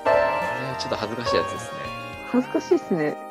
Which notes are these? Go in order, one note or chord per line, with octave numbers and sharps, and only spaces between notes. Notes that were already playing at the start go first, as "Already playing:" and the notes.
A#4 C5 D5 E5 A5
C#5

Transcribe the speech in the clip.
あれはちょっと恥ずかしいやつですね。恥ずかしいっすね。